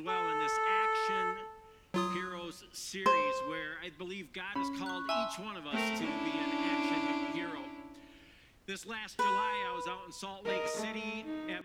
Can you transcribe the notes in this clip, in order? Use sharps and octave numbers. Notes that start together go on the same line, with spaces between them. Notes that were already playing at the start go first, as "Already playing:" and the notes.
A4
F#3 F4 D#6
C5
C#4 B5
C#6 F#6
E5 G#5 A5 C6
A3 C4 A#4
C#4 D4 E4
B4
A#4 D#5
A3
D#4